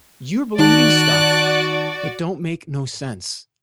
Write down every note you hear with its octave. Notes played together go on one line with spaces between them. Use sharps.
D#3 D#4 F#4 D5 A5 F#6